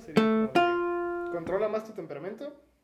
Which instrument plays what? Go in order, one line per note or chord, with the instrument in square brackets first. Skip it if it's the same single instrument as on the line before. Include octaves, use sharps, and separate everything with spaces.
[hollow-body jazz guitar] A3
F4